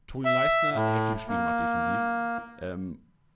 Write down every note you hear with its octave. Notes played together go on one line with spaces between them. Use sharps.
E5
A2
A#3